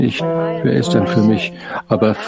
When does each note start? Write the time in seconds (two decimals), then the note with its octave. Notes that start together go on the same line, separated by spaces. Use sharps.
0.19 E3
0.84 F3